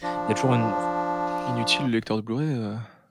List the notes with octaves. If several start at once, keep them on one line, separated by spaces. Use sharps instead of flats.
F3 D4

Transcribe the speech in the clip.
il y a toujours une Wouah! Inutile le lecteur de Blu-ray,